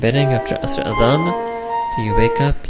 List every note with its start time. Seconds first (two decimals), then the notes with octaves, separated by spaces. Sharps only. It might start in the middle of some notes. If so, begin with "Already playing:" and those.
0.12 E4 G4
0.62 C#4
0.92 G#4 C6
1.24 A#3
1.69 A#5
2.08 A#4